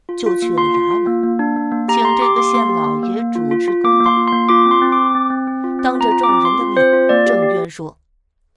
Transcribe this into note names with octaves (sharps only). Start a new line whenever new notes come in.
F4
F4
A#3
F4 C6
F4
F4
A#3
A#3
D4
A#3
A#3
G4 A#5
G4 C6
G4 D6
A#3 C6
A#3 C6
G4
A#3
A#3
A#3
F4
F4
F4
A#3 D6
A#3
C6
F4
C6
A#3
F4 D6
C4
C6
C4
D6
C4
C4
C4
C4
F4
C4
F4
A#5
F4
D6
C4
C4 C6
F4
C4 C5
F4
A#3 D5
G4
G4